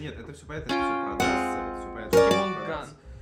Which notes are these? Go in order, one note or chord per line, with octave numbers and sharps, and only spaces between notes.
C#4 F4 G5
G#3 C4 F4 F#5
C#4 A#4 D5
F#4 D5 D6